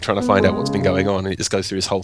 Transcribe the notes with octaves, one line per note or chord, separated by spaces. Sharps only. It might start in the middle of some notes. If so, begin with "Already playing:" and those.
B3
G#3
C#3
C#3